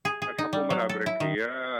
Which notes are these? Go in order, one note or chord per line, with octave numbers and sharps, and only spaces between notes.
G#4
G#4
D#4
G3
F#3
A4
E4
D#3